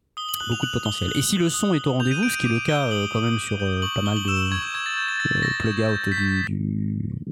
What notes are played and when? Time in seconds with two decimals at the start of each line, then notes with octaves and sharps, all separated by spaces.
0.17 D#6 G7
0.29 F#7
0.40 F#6 F#7
0.52 F7
0.62 F#6 F#7
0.85 D#6 G7
1.08 F#6 F#7
1.32 D#6
1.54 D#6
1.77 D#6
2.00 G6 F7
2.11 D#7
2.23 G6 D7
2.35 D#7
2.45 D6 D#7
2.68 G6 G7
2.91 D#6 F#7
3.14 D#6
3.37 G6
3.60 G6
3.82 C#6 F#7
3.94 F#7
4.06 C#6 G7
4.17 F#7
4.28 E6 E7
4.52 C#6 G#6
4.62 G6
4.74 C#6 G#6
4.86 A6
4.97 G6
5.08 A6
5.20 E6 A6
5.43 C#6 A#6
5.66 G6
5.89 G6
6.11 G6 B6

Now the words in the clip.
beaucoup de potentiel. Et si le son est au rendez-vous, ce qui est le cas euh, quand même sur euh, pas mal de plug-out du, du...